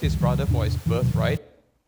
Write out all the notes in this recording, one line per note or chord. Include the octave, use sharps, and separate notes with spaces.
C2 F2 D#3
C#2 C#3 E3 F#3
E2 G#2 C3 D4
E1 G2 A#2 E3
D#1 D2 B2 F#3
F2 A#2 D#3 F3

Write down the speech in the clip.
his brother for his birthright